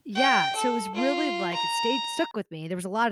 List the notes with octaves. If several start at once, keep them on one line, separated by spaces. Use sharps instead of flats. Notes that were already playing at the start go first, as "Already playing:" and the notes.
G5
A4
F4
A#5